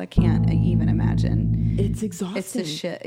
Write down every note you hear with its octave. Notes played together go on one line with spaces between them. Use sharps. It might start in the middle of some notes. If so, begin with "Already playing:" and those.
A#1 A2 E3 A3